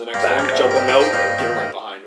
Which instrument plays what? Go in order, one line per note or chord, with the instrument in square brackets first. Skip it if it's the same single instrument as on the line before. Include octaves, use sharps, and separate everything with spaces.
[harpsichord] G2 A#3
F3 A#3
G2
A#4
D#4 G4
F3 F4 A#4
D#4 G4
G2 A#3 D#4
D#3